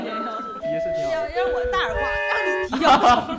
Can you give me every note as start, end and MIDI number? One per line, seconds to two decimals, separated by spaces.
0.11 0.61 88
0.61 1.26 76
1.35 2.03 71
1.90 2.63 68
1.90 2.63 74
1.90 2.63 82
2.42 2.64 66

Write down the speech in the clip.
也是挺好的要要我大耳刮，让你提要